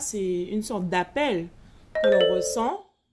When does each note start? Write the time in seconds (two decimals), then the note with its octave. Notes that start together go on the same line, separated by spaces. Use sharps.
1.95 D#5
2.04 C5
2.12 D5
2.21 A4